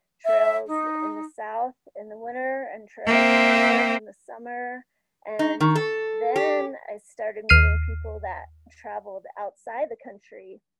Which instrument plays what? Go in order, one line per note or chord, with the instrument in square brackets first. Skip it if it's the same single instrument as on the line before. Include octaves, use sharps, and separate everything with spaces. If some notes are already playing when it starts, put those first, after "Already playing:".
[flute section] E5
D#4
[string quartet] A#3 C4 C5 E5 G5
[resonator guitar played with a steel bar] D#4
D#3
A4
G4
[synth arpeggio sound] D#2 F6 C7 D#7